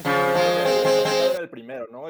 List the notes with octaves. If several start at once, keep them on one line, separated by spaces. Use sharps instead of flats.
C#3 F3
F3 G#3
G#3 C4
G#3 C4
G#3 C4